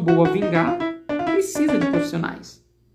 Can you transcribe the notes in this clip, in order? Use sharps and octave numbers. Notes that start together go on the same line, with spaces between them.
F#4
F#4
D#4
E4
F4
E4
D4
F4
E4
D4
D4
C#4
D4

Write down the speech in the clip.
boa vingar, precisa de profissionais.